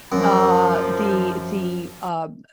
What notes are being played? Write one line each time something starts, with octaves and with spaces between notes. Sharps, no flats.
F#2 F3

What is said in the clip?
uh, the the uh,